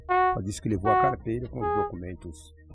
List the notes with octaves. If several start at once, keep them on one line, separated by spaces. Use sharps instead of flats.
F#4
F#4
G#4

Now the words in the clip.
Só disse que levou a carteira com os documentos